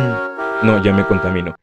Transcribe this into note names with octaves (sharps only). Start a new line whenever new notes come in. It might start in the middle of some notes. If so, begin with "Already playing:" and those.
Already playing: C#4 F#4 A#4 C#5
E4 G4 A#4
E4 G4 A#4